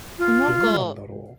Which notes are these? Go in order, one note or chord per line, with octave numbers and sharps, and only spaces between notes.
F4